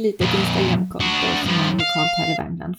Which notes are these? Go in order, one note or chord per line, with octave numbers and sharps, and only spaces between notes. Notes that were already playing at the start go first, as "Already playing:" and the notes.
F2 A#2
D4 F#4
G2 F3
F5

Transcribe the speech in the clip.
litet Instagramkonto som är lokalt här i Värmland